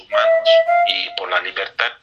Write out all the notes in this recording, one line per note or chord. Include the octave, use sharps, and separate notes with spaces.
D#5
E5
E5
F5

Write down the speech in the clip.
humanos y por la libertad